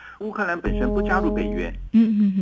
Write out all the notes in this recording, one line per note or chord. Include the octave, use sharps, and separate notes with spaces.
F1 G#3